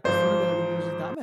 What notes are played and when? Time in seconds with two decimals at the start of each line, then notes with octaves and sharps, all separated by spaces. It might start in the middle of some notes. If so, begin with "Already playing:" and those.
0.04 G#1 G#2 F3 C5